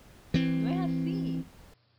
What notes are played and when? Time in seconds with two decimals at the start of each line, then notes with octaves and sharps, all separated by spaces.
0.34 E3 C4